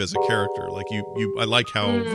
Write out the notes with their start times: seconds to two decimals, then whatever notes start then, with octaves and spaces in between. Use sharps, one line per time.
0.15 G4 G#4 B4 D5 F#5 A#5
1.16 G4
1.64 D#6